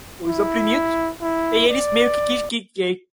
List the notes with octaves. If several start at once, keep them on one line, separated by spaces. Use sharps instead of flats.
E4
E4
D5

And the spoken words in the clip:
os oprimidos. E ele meio que, que, que,